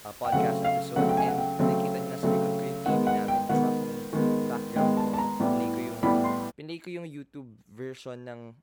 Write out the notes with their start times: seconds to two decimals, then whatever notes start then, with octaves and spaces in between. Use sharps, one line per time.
0.25 G5
0.32 C#3 F#3 A3 C4 F#5
0.64 F5
0.96 C#3 F#3 A3 C4 F#5
1.09 G5
1.17 G#5
1.28 F#5
1.38 G5
1.59 C#3 F#3 A3 C4
2.23 C#3 F#3 A3 C4
2.86 D#3 G#3 B3 F#5
3.07 F#5
3.28 G5
3.49 D#3 G#3 B3 F#5
4.13 D#3 G#3 B3
4.76 D#3 G#3 B3 G5
4.97 A5
5.13 A5
5.18 A#5
5.40 A2 E3 G3 B3
6.03 A2 E3 G3 B3 B5
6.24 C6